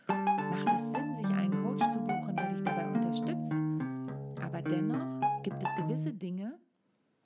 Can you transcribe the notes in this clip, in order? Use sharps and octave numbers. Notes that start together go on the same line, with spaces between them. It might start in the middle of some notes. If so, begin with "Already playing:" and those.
G3 A5
G#5
D3 A5
A#3 G#5
D#2 A5
G3
D3
A#3 G#5
D#2 F#5
G3 G5
D3 G5
A#3
D#2
D#3
C3
C#2
C#2
D#3
C3
C#2 G#5
C#2
A5
D#3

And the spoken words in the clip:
macht es Sinn, sich einen Coach zu buchen, der dich dabei unterstützt. Aber dennoch gibt es gewisse Dinge,